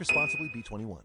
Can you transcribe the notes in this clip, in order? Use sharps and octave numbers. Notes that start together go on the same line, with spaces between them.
D#7